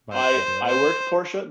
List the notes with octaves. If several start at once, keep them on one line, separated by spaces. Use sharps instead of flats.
C5
C5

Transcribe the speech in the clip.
By, I by the way. I worked Portia.